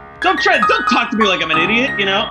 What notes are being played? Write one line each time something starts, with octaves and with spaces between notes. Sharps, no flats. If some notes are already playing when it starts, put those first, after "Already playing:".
Already playing: C#2
G#6
A#6
G#6
D#6
F#6
D#6
C#6
C#2 C#3 D#6
A#6